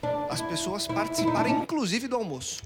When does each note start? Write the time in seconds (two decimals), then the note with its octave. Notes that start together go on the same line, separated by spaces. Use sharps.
0.03 D4
0.31 E4
0.89 E4
1.18 E4
1.27 D#4
1.37 D4
1.47 C#4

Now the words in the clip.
as pessoas participarem inclusive do almoço.